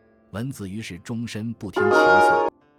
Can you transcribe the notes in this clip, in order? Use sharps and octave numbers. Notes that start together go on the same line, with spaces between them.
F4 F#4 G#4
C#4 D#4 A#4 D#5
C#5